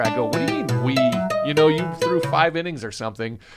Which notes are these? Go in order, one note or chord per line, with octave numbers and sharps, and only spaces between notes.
D4
E3
G4
B2
E5
F#3
D#5
A#4
E3
B4
C#3